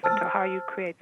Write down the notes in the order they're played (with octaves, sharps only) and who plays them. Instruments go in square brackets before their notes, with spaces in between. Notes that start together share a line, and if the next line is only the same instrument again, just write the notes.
[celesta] C5 A5 E6 F6 A6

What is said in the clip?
and to how you create